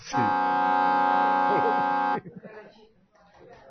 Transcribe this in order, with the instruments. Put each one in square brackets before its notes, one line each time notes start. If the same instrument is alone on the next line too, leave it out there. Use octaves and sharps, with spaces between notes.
[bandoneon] F#3 B3 C#4 C5